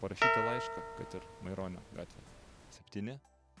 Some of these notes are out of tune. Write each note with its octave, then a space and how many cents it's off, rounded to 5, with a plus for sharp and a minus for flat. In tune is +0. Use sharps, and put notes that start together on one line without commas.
A#4 -30 E5 +0